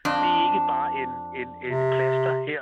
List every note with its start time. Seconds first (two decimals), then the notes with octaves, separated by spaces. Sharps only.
0.05 F2 D4 D#5
1.68 C3